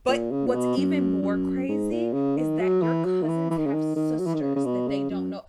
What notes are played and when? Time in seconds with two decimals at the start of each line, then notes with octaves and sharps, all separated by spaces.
0.08 A#2
0.31 C#3
0.47 A#2
0.54 B2
0.77 F#2
1.23 F#2
1.69 G#2
1.92 A#2
2.14 C#3
2.37 D#3
2.60 F#3
2.82 E3
3.05 F#3
3.23 D#3
3.28 E3
3.51 E3
3.58 D#3
3.66 C#3
3.73 D#3
3.96 D#3
4.19 F#3
4.26 E3
4.34 D#3
4.41 C#3
4.56 C#3
4.65 B2
4.87 C#3
5.10 F#2